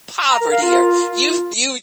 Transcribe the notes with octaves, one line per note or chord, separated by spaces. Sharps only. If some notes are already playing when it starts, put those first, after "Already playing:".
A#5
A#4
F5
F4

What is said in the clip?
poverty or you, you,